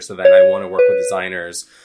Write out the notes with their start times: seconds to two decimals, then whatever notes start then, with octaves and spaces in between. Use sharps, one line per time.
0.25 C#5
0.79 B4